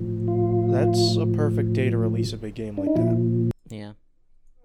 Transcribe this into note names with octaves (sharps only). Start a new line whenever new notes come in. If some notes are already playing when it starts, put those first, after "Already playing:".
Already playing: A2 F3
F4
D4
D#4
A#2 F3 E4